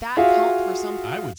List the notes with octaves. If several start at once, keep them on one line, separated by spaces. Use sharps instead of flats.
F4 F#4 G#4 E5 F5